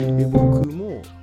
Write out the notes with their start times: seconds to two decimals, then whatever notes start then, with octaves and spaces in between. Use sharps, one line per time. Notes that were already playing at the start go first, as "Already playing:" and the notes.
Already playing: C3
0.35 D2 C3 C4